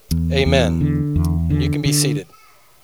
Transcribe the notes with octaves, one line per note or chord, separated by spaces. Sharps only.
E2
E2
D3
E2
D3
D3